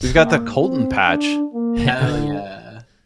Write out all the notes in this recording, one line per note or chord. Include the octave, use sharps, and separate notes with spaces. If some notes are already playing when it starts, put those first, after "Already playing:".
A#3
C4
D4
A#3
D3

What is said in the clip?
We've got the Um, Colton patch. Hell yeah!